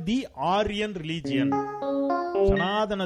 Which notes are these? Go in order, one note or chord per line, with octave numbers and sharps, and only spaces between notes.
C#3
G#4
C#4
F4
G3
A#6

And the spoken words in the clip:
the Aryan religion Sanatana